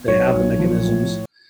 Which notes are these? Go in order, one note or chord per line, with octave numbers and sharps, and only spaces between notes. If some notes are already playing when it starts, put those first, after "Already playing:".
B1 C#5
B1
F3
A2